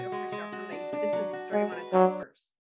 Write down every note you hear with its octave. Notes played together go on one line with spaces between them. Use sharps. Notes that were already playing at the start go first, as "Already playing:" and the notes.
Already playing: F#4
G#3
G#3
F#4
D4
D4
F#3
F#4
G#3 F#4
B4
F#3 D4